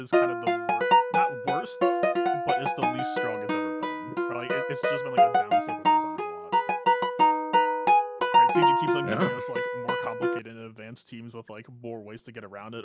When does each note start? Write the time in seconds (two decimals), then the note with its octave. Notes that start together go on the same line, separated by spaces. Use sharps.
0.13 F4 D#5
0.47 F4 F5
0.69 G#5
0.81 B4
0.91 A#5
1.14 B4 G#5
1.48 B4 F#5
1.81 F4 C#5
2.03 D#5
2.15 F4
2.26 F#5
2.49 B4 F#5
2.66 G#5
2.82 D#4 G#5
2.99 F#5
3.16 B4
3.49 D#4
3.83 B4
4.17 F4
4.50 B4 D#5
4.83 B4 D#5
5.17 G#4 F5
5.34 F#5
5.51 D#4 F5
5.69 G#5
5.85 D#4 A#5
6.18 G#4 G#5
6.52 B4 A#5
6.69 G#5
6.86 B4 A#5
7.02 B5
7.19 D#4 A#5
7.53 B4 A#5
7.87 G#4 G#5
8.21 B4 B5
8.34 A#5
8.49 G#5
8.55 F4
8.62 A#5
8.87 F4
9.21 B4
9.55 B4
9.88 B4 B5
10.22 F4